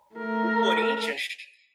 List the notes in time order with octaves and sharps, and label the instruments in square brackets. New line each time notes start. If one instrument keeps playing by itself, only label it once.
[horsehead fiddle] A3 A#4